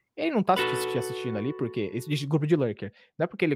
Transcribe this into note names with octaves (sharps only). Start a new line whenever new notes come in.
F#4 A4 B4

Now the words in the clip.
ele não tá te assistindo ali porque esse grupo de lurker, não é porque ele